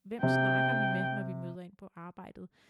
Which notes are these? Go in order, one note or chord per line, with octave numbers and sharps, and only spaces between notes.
C3 G5